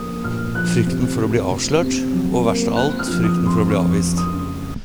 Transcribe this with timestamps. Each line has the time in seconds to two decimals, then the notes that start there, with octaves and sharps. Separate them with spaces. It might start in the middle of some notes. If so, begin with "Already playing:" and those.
Already playing: F3 A#3 C#4 D#6
0.24 A#2 F6
0.55 F3 F#6
0.87 C3
1.19 C3
1.50 C3
1.82 C3
2.13 F#3
2.44 A#3
2.76 C4 F#6
2.99 F6
3.08 F3
3.23 D#6
3.39 F2
3.47 C6
3.70 F2 C#6
4.02 F2
4.18 D#6
4.33 C#3